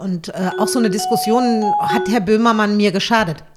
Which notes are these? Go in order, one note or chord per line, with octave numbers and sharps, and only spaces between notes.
F#4
F#5
F#5
G#5
F#4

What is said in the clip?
Und äh, auch so eine Diskussion, hat Herr Böhmermann mir geschadet?